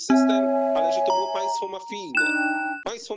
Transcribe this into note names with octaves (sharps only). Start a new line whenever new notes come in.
C4 C#5 E5 G#5
A#5
D4 D#4 G5 F#6 E7